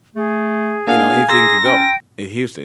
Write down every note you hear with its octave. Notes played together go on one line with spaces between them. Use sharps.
A3 G#4
A#3 D4 F5 F#5 G#5
G#4 A#5 C6 E6 A#6
C#4 G5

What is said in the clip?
You know, anything can go in Houston.